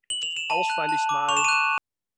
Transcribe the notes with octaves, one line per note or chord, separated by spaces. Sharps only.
F#7
F7
E7
A5 D#7
F#6
A5
D6
C#6 F7
E7
D#7
F#6 E7